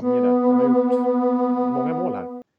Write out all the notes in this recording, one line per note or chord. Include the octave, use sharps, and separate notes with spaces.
B3